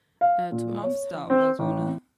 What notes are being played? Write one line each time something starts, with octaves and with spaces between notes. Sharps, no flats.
F5
A#2
C#5
C4
A1